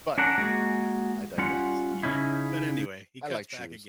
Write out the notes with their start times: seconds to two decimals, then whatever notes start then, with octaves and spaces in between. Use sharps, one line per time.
0.18 C#4 D4 A#4 F#5
0.38 G#3 A#3 F#4 G#4
1.38 G3 C#4 F4 F#5
2.03 C#3 C#4 D#4 E4